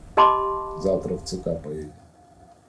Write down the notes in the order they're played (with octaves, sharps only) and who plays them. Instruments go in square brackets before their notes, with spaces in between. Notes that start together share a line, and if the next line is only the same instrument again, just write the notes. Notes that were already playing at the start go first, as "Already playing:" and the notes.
[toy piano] G4 D#5 A5 B5 C6 D6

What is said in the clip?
завтра в ЦК поедем.